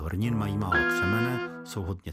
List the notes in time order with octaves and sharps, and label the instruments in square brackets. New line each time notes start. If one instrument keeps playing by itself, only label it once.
[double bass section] D2 D3
[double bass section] E3 B3 [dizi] F4 [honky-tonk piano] F6 G#6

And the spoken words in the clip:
hornin, mají málo křemene, jsou hodně